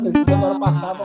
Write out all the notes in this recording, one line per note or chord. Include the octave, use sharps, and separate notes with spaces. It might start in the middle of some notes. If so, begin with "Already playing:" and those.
Already playing: A#3
D4
G2 D3 C#4
D3